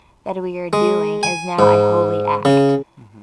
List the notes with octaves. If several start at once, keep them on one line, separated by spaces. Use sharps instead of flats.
G#3
G#5
G#2
C#3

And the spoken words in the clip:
that we are doing is now a holy act.